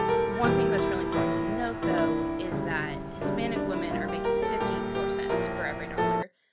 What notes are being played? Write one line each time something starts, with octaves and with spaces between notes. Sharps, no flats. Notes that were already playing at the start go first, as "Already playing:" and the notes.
Already playing: E1 E2 E3 G3 G4 A4
A#4
E1 E2 E3 G3 G4
E4
A#1 A2 E3 E4
A#1 A2 E3 E4
D4
E4
D2 C#3 G3
D2 C#3 G3 D4
D4
E4
A#1 A#2 G3 F4
G4
A#4
A4
A#1 A#2 G3 G4
G4
A#1 A2 F3 A#4
A2 F3 A4